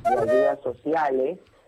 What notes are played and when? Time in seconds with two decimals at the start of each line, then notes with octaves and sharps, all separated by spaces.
0.05 F5
0.10 G5
0.16 G4
0.21 A4
0.26 D#5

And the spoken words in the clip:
de, ayudas sociales.